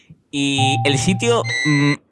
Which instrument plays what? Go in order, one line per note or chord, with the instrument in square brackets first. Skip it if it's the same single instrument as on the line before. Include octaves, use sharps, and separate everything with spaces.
[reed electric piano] A#2 [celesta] G5
[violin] B6 C7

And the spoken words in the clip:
Y el sitio mm,